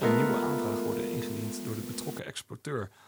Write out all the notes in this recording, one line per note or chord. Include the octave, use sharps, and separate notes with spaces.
G#3 A3 B3 F4 A#4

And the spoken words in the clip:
een nieuwe aanvraag worden ingediend door de betrokken exporteur,